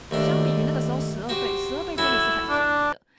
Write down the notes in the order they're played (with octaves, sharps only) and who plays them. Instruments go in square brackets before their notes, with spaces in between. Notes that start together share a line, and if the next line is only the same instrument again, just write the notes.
[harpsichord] D#2 A2 D4
F#4 G4 C5
[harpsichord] C#4 F#4 A4 [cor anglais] E4
[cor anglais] D4